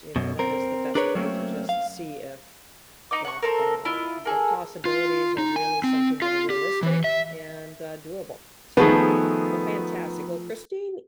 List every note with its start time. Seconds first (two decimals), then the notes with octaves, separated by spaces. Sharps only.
0.16 F#2 B2
0.39 C4 A#4
0.95 D4 G#4 A#4 B4 C#5
1.15 F#3 A3 A#3 C4 C#4
1.69 F5
3.11 D#4 D#5 D6
3.25 F#5 A5 C#6
3.42 C4 A4 A#4
3.85 E4 F4 D#5
4.25 A#3 G#4 A4
4.85 F4
5.38 D#4
5.56 G#5
5.84 C4
6.22 F4
6.50 G4
6.83 E3
7.04 E5
8.77 D#3 F3 A3 B3 G#4